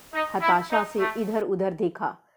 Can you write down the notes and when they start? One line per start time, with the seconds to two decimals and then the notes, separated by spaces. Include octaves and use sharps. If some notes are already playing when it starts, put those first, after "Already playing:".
0.13 D#4
0.42 E4
0.71 D#4
0.99 A3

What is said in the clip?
हताशा से इधर उधर देखा।